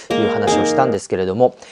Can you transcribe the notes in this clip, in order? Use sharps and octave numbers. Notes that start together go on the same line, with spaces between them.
G#3 A#3 A#4
A#3 D#4 G#4 A#4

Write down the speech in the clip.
いう話をしたんですけれども